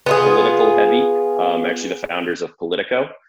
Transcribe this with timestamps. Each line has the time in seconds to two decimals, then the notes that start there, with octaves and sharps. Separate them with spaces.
0.06 B3 F4 G#4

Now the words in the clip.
political heavy. Um, actually, the founders of Politico